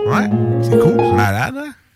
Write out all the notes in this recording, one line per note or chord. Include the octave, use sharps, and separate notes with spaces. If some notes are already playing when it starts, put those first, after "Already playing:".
Already playing: G#4
G#2
A#2
C#4
A#3 A#4
A#2
G#5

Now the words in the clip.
Ouais. C'est cool, ça. Malade, hein?